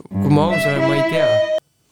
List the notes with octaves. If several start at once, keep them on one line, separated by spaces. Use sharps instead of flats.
G2
E5
E4
D#5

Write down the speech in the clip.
kui ma aus olen, ma ei tea